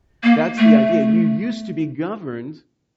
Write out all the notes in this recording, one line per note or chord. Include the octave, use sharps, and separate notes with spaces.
A#3
A3